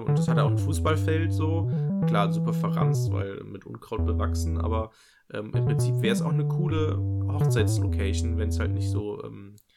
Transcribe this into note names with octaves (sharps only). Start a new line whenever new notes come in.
D3
E3
E3
D3
A2
G2
E2
G2
B2
E3
D3
G3
E3
D3
B2
G2
E2
B2
D3
B2
G3
E3
D3
G2
D3
B2
G2
A2
G2
E2
G2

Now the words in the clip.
Und das hat auch ein Fußballfeld so, klar, super verranzt, weil mit Unkraut bewachsen, aber ähm, im Prinzip wäre es auch eine coole Hochzeitslocation, wenn es halt nicht so ähm,